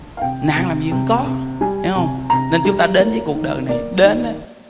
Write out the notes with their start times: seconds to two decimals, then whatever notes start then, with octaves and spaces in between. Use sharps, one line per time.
0.17 F5
0.22 C3 G5
0.56 C3
0.91 C3
1.25 C3
1.61 G3 G#5
1.95 C3
2.30 C3 A#5
2.65 G3
3.00 A#3
3.34 D#3
3.69 A#3 D5
4.03 D#3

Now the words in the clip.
Nạn làm gì cũng có, hiểu không? Nên chúng ta đến với cuộc đời này, đến